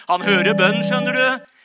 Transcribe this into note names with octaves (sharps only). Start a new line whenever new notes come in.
E3 G3 C#4 D5
D5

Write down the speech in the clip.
Han hører bønn, skjønner du.